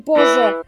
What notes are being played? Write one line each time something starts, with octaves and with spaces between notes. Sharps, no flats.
E3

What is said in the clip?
Boże,